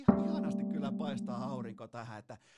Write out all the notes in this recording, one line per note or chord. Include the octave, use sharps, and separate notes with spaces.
G3 A3 A#3 C4